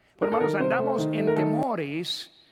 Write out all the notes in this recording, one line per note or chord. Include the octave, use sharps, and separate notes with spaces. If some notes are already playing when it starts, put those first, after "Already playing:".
D4 A#4
A4
D#3 A#4
C3 C5
A3
D#3
A3
A#4
D#3 A4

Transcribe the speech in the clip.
Pues hermanos, andamos en temores,